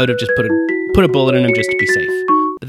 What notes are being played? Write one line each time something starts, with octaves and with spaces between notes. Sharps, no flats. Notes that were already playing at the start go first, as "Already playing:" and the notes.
Already playing: F#6
B4
B4 G#6
E4
F#4 B6
F#4
F#4
C#5
F#4 C#7
B6
F#4 C#7
B6
F#4 A6
F#4
D#4 C#6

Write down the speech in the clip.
would have just put a put a bullet in him just to be safe. But